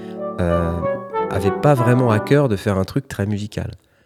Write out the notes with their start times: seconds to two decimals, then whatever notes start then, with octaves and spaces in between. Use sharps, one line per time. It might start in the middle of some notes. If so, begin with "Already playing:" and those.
Already playing: A2 F#3
0.18 D5
0.49 B2 G3 D5
0.81 C#5
1.13 F#2 E3 G3 A4
1.45 F#4
1.76 B2 G3 E4
2.08 D4